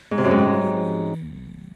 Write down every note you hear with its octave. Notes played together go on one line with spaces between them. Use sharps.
G#2
C3
F#2
G#2